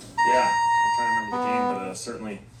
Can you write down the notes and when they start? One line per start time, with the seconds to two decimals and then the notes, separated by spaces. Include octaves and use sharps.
0.18 A#5
1.32 B3